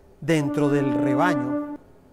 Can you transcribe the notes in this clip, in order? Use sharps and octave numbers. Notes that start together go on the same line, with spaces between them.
D4